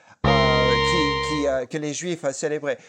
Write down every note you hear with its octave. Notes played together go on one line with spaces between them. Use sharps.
C#2 A#4 C6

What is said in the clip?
euh, qui, qui, euh, que les Juifs célébraient.